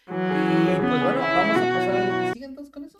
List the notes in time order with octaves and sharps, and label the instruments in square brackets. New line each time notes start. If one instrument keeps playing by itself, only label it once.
[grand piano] E3 [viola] F#3
[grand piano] C#4 G#4 C#5
E3
C#4 G#4 C#5
[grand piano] C#3 [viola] B3
[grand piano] E3 C#4 G#4 B4
[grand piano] C#3 [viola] E4
[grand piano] E3 C#4 G#4 B4
[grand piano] B2 [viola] F#4
[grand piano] F#3 E4 C#5
[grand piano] B2 [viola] F#4
[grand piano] F#3 E4 C#5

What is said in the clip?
Y pues bueno, vamos a pasar al que sigue entonces con eso.